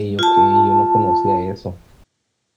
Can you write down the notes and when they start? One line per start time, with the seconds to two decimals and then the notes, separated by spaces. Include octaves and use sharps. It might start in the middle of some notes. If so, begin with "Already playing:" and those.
0.19 F4 A5